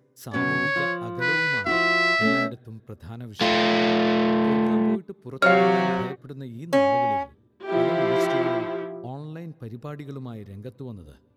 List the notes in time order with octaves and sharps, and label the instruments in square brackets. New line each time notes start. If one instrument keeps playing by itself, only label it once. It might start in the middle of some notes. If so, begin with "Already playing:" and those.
[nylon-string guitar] F#2 B2 C#4 [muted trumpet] C#5
[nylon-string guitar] F3
[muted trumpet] B4
[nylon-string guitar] F3 E4 F#4 [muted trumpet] E5
[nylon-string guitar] A3 C#4
[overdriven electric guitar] A3 F4
[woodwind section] C3 F#3 [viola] F#4 G4 [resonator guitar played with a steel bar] C#5 F5 [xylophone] F6
[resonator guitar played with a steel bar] C#4
[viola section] F3 E4 G4